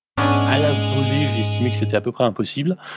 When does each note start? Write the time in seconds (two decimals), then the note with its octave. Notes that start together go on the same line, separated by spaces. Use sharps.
0.17 G#2 G#3 B3 C#4 D4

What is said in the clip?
À la volée, j'ai estimé que c'était à peu près impossible.